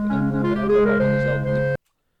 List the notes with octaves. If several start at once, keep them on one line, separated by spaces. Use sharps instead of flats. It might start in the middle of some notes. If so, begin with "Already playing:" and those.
Already playing: G#3
C#3 C#4
C#4
G#3 C#4
F4
C#3 G4
G#4
G#3
A#4
C#3 C5
G#3
C#3 C5